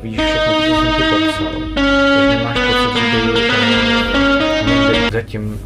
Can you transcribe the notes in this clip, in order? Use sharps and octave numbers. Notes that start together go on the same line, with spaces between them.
D#4
C#4
B3
A#3
A#3
B3
A#3
C#4
D#4
C#4
A#3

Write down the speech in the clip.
vidíš všechno to, co jsem ti popsal. Takže nemáš pocit, že by uh, někde zatím